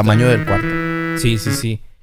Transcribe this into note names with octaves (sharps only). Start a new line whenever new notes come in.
D#3
E4
E3
C#3